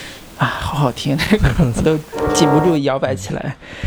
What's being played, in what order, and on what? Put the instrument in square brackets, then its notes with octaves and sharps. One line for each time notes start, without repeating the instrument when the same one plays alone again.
[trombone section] B1 G#2 D3 D#3 F#4 A#4